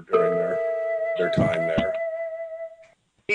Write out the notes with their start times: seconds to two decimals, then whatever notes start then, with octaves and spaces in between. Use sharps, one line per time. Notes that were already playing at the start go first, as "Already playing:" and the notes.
0.13 A4 A#4 E5